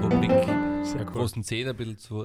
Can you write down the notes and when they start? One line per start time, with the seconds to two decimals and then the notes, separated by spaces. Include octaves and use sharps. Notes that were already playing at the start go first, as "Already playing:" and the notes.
Already playing: F2 E3 G3
0.11 B3
0.29 C4
0.48 D4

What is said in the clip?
Rubrik Udo Huber. Sehr cool. großen Zehn ein bisschen zu.